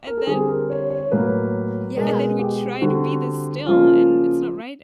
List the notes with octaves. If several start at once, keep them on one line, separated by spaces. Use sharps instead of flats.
A#4
A4
D3 G3 C4 G#4
A#4
C#5
C#5
A2 F#3 A#3 B4
B2 G#3 B3 A#4
G4
D3 G3 C4 F#4
C#3 F3 A#3 F4